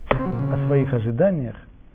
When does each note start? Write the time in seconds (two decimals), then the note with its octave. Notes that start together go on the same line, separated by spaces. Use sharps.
0.12 C3
0.19 C4
0.26 F#3
0.32 A#2
0.39 C#3